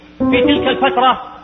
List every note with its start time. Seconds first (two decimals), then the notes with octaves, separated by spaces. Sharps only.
0.20 C4
0.32 B4
0.44 D4
0.56 F#4